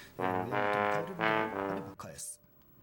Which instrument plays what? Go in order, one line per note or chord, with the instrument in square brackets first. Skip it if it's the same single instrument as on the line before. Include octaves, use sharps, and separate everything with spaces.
[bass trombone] F#2
G#2
A2
G2